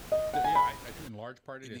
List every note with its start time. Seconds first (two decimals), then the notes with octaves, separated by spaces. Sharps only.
0.12 D#5
0.34 F#5
0.44 G#5
0.55 B5